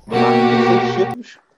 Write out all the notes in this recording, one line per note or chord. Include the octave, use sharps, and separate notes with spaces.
B2 A#3 F#4 G4